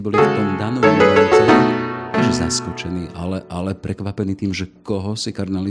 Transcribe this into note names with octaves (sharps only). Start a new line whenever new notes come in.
G#4
C#3 G#3 F#4 A4
D#3 A3 A4 C#5
G#4 B4
A4 C#5
F#4 A4
B2 A3 D#4 F#4
B2 A3